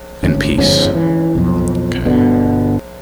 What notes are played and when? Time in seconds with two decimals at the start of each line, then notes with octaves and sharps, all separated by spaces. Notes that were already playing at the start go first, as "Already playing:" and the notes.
0.23 G#1 D2 C#4
0.58 G1 F2 G#2 C#4
0.95 E3
1.35 B1 F2
2.05 G1 B2 D3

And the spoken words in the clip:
and peace. Okay.